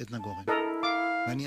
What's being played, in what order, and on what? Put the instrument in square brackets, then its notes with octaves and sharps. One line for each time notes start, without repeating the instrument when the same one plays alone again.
[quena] A5
[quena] E4 [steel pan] A4 A#4 D#5
[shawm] F5 [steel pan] D6